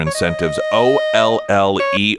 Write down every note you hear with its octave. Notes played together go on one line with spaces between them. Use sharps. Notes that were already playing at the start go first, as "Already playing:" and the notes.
C#5
D#5
C#5